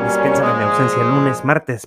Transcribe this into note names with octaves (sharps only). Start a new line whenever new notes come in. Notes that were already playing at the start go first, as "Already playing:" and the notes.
Already playing: B2 G3 A#3 C#4
A#2 F3 G#3